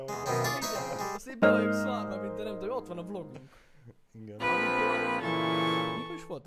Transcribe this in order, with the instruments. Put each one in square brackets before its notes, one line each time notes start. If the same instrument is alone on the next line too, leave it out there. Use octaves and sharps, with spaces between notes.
[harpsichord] E2 G#3
F#2 B2 D#3 B3 C4
F4 G#4 C#5 D5
D#4 E4 B4 C#5 E5
C#3 C4
G3 G#3
[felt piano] G#2 G#3 A#3 C5 D#5 F6
[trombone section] A#1 F3 C4 [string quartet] B4 B5
[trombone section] A#2 C#3 E4 [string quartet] E3 A4 C#6